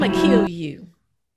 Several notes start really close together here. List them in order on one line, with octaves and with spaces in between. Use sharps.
G3 F#3 E4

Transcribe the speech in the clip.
gonna kill you."